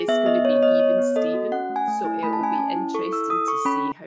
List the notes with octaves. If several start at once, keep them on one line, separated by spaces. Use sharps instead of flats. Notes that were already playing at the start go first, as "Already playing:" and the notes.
Already playing: G#4
B3 E5
B3 D#5
B3 C#5
C#5
B3 D#5
B3 C#5
B3
A4 D#5
F#4
C#4 F#5
A3
G#5
A3
G#5
E4
A3 B5
A5
C#4 G#5
A5
C#4
E4
A4 C#6
E4 E6
A4 D#6
A4 C#6
C#4 B5